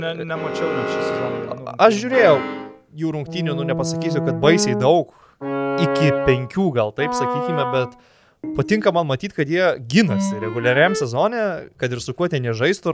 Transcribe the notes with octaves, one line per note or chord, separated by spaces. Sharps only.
F#2 D3 D#3 G3 G#3 C4
G#2 D3 G3 C4
E3
G#3
C#3 C#4
B3
D#4
G3
F4
D4
A4